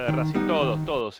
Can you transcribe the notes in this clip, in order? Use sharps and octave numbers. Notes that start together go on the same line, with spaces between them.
D#3
G3 B3 D#4
D#3